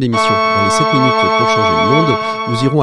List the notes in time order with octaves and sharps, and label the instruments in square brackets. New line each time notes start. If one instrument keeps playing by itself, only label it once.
[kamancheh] A3 C#6